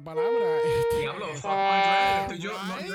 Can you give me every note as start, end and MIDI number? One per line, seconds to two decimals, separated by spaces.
0.16 1.11 70
1.45 2.30 55